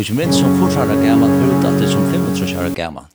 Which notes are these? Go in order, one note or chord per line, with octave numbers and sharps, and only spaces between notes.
F#2 A2 C#3 F#3 C#4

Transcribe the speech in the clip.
er ikke minst som fortsatt gammel, forut at det som 500 år gammel,